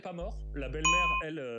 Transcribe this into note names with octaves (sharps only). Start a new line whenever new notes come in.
G#1
C6 D#7